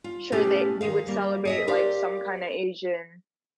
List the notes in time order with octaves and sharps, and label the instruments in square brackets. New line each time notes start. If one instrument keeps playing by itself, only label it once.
[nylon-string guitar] F4
B2 A3 C#4 E4 G4 G#4
D#3 G#4 C5 F5
G3 A#3
G#4 D#5 E5
G4 A#4 C5 D5 F5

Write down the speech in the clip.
sure they we would celebrate like some kind of asian